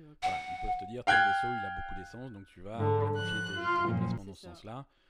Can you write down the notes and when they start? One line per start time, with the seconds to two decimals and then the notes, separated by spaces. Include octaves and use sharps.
0.23 F#5
1.07 F5 G5 F#6 G#6
2.74 G#2 D3
3.15 F3 F#6
3.55 F4
3.86 F#2 A#2 F3